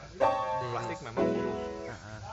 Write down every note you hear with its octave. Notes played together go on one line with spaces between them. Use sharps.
C5 C#5 D#5 G5 A5 C#6
F#3 G#3 B3 E4 F#4 B4